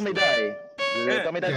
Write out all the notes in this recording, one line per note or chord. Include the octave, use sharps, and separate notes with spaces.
D5
C#5